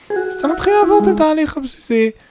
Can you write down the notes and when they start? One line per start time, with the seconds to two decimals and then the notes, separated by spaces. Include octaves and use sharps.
0.10 G#4
0.16 F#4
0.43 E4
0.49 F#4
0.83 E4
1.00 G#3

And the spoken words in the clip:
אז אתה מתחיל לעבור את התהליך הבסיסי.